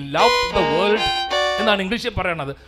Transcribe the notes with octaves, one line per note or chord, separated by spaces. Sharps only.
B4 C6
G#3 A#3
F4 G5
F#4 D5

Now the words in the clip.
ലവ്ഡ് ദ വേൾഡ് എന്നാണ് ഇംഗ്ലീഷിൽ പറയുന്നത്